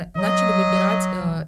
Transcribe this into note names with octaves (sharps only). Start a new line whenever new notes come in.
F#3 D#5